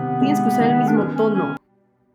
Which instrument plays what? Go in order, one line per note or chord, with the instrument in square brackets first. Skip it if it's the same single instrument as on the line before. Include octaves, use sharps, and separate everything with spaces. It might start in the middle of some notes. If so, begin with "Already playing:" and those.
Already playing: [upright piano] C3 D#3 [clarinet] B3
[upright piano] G#3
D#3
[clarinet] D4
[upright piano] B3 [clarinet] C#4
[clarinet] C#4
C#4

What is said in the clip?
tienes que usar el mismo tono